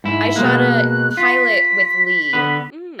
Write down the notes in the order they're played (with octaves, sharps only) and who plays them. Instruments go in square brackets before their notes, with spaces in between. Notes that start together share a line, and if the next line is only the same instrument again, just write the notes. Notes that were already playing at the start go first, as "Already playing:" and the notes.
[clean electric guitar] G#2 E4
[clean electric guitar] B2 G#3 A#3 [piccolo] F#6
[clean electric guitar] F4 [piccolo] B6
[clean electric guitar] D3 B3 B4